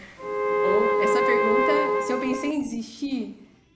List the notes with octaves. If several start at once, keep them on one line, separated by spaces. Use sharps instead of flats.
G#4 C5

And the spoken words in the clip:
Ou essa pergunta, se eu pensei em desistir,